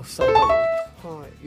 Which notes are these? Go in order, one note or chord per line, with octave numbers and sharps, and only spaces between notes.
C5
A4
A5
C#6
E5